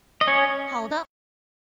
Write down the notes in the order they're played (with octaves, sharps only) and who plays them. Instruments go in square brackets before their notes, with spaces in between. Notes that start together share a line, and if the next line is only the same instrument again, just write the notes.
[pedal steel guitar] D#5
C#4 C#5